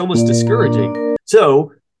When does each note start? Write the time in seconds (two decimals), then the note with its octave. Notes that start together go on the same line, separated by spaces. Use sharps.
0.14 A#2 D5
0.31 A#4
0.47 A#3
0.62 D4
0.79 D5
0.95 A#4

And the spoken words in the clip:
almost discouraging. So